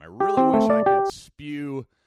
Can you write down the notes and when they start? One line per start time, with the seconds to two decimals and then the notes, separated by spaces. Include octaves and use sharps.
0.20 G4
0.37 C4
0.54 A3
0.70 D5
0.86 G4